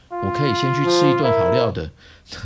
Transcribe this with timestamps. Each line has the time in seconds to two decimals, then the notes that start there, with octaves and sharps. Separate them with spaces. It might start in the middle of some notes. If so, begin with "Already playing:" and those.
0.12 F4
0.85 F3
1.24 E4 A#4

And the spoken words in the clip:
：“我可以先去吃一顿好料的，